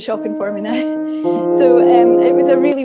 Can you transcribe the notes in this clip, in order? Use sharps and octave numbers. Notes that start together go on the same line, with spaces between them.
D#4
D#4
D#4
D#4
F3
G#3
C#4
G#3
F3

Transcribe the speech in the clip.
shopping for me now. So um, it was a really,